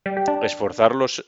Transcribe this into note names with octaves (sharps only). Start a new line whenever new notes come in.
G3
G4
D4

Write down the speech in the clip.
esforzarlos,